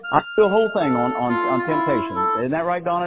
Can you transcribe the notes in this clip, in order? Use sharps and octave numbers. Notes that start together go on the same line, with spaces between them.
F6
A4
F4
E4
A4